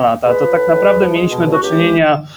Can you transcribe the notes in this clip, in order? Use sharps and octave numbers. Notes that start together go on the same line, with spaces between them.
G#3 B4
F3
A2
A2
G#3
F3
G#3
B2
C#2
F#4
C#2 G4
G#3